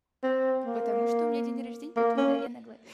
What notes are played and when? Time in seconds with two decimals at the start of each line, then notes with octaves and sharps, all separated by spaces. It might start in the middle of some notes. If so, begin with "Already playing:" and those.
0.23 C4
0.66 A#3
1.96 A#3
2.17 C#4